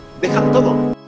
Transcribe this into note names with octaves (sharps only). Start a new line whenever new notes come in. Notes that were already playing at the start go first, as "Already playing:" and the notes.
D3 G#3 B3 C4